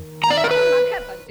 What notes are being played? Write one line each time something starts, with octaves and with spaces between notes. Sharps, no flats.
A#5
D5
E5
A#4
B4